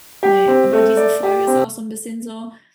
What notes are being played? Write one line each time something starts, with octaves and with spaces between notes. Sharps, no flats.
G4
C4
A3
D5
G4
C4